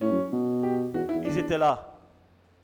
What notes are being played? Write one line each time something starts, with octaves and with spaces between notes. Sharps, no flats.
A2 C#4
F#2
B2
G4
E2 F#4
E4
E2
D4